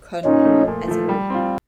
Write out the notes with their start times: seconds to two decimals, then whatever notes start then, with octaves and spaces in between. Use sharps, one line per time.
0.25 A#2 C#4 D#4
0.45 F3 A3
0.67 A#2
0.88 F3 A3
1.09 G3
1.30 C4 F4